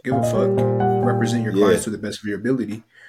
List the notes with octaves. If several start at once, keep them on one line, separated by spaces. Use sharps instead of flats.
A#2 F5
D#5
G3 C#5
A#2 C5
G3 F#5
A#2 G5